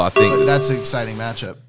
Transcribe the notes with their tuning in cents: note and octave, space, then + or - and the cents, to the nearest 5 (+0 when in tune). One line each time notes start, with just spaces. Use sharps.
G4 +0 E5 -30 C#6 +0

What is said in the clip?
I think but that's an exciting matchup.